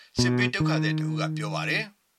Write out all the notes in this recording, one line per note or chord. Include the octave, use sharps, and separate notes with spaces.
B2
D#3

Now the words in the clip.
စစ်ပေးဒုက္ခသည်တဦးကပြောပါတယ်။